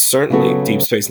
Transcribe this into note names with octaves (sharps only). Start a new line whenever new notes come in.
C#3 F#3 B3 F#4 A4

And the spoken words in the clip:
certainly Deep Space